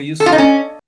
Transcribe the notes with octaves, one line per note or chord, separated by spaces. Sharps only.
A4
F4
D#4
C#4